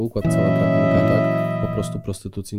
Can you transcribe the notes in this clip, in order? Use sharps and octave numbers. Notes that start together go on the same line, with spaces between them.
A#2 E3 F#3 C#4 E4 D#5 E5